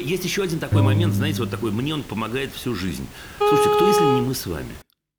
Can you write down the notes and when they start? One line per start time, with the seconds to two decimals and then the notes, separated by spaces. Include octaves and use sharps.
0.72 G#2 G3
3.41 G#4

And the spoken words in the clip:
Есть еще один такой момент, знаете, вот такой, мне он помогает всю жизнь. Слушайте, кто если не мы с вами?